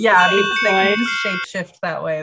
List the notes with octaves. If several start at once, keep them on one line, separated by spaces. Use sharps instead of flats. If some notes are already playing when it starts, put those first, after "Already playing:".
C#6 F#6 G6 E7 F#7
G6 C#7
F6 C7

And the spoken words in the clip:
yeah, the because they can just shape shift that way.